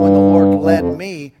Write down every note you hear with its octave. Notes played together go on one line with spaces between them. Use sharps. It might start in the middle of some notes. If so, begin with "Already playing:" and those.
Already playing: G2
G2
F2